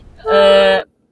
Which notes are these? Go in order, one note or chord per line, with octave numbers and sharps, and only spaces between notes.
A4
A#4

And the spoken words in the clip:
eh,